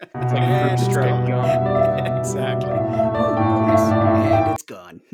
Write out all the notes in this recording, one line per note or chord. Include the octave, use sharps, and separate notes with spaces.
B2
B2
B2
B2
G3
B2
B3
B2
B2 E5
G3
D5
B3 E5
B2
B2
G3
B2
B2
D5
A2 E5
A3
E5
A3
D5
A3
A2 G5
A3
A2 E5
A2
D5
A2 E5
A2
E5
A2 G5